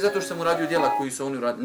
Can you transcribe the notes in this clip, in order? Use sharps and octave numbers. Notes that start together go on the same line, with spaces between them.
A1 C#4 G#6
D5 E5 F#5
D#4 G#4 C#5 G#5 B6